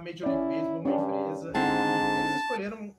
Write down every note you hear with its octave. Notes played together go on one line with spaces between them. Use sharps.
C#4 E4 D5
G2 C#4 D4 G4
G#2 D3 C4 E4 G5 A5